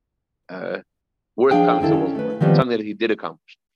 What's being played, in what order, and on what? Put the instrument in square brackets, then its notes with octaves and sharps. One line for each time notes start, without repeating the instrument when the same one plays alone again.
[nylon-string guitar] F3 D4 G#4 F5 G5 G#5
D3 D#3 E4 A4
C#4
A3 B4
D#3 F3 G3 B3 C4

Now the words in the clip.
uh, worth coming to the world for. It's something that he did accomplish.